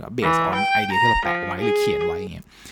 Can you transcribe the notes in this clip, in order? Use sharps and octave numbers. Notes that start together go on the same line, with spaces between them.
E3
G5
A#5
F3
G#4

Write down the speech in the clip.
เบสออนไอเดียที่เราแปะไว้หรือเขียนไว้อย่างเงี้ย